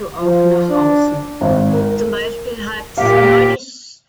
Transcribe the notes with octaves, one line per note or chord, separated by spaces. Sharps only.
F3
D4
G#1
A#4
A#2 G4 F5